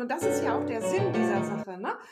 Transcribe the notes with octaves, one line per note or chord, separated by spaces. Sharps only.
G2 C3 C#4 D4 F#4 A4
F#3 F#4
B2 G4 G5 A5
F3 A3 G4 F#5 A5
D#3